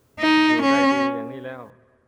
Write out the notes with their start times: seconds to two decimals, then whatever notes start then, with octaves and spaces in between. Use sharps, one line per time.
0.20 D#4
0.62 C#4